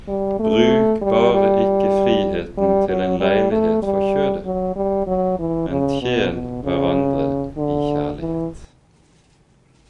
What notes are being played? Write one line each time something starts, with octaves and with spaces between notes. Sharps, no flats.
G3
A3
G3
G3
G3
F#3
G3
A3
G3
F#3
G3
F#3
E3
C#3
B2
B2
C#3
D3
E3